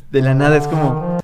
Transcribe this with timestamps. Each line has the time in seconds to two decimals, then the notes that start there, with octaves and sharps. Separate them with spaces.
0.15 C3
0.39 C3
0.43 D3
0.72 D#3
0.90 D#3
1.00 F3